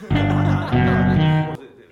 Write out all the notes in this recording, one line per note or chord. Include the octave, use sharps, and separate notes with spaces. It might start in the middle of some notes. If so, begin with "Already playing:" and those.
G1 D4
F#1 B2
D#3